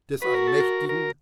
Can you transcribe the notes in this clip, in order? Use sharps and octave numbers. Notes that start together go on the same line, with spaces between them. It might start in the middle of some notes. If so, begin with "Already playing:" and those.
F#4 B4
A#4
A4
A#4
A#4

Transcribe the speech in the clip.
des allmächtigen